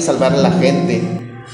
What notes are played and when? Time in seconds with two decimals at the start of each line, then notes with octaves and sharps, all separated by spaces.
0.19 F3
0.29 E3
0.40 F#3
0.50 F3
0.60 F4